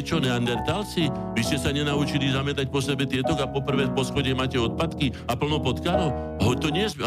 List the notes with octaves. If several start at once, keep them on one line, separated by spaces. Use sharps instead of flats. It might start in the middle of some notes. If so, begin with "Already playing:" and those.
Already playing: C#2
B2 F#3
G#5
B1 F#5 A5
A2 F#3
E2 E5
D#3 F#3
E1
E2 C#3
C#2 D#5 F#5
B2 F#3
E1
D#2 D#3 F#3
E1
E2 D#3
D#2 D#5 F#5
C#3 E3
F#5